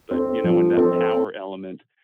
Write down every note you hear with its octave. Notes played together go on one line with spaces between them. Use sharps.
C4 A4
F3
C4 A4